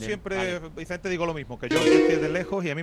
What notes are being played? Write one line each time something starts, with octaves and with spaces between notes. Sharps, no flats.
D#4
B4
A#4
F4
F#4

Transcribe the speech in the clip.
Yo siempre, Vicente, digo lo mismo, que yo que estoy desde lejos y a mí